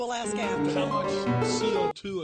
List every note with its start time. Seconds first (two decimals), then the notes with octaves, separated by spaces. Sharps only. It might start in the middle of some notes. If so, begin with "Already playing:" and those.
0.24 G#3
0.43 A#4
0.56 D3
0.76 C#4
0.91 C6
1.04 G3
1.26 B2
1.42 A4
1.61 A#4
1.75 G#4